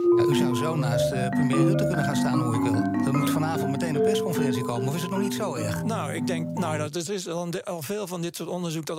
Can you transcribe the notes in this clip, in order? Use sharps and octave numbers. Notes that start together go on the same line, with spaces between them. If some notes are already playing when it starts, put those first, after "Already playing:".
Already playing: F4
B2
B3
B2
D3
D2
G3
B3
D3 E4
D2
G3
B3
D#3 D#4
G#2 C#4
G3 D4
B3 D#4
D#3 C#4
G#2
G3 G4
B3
G3 A4
B2
B3 G#4
B2
G3 G4
B2
B3 G4
B2
E3 D#4
A2
G#3
B3
E3
A2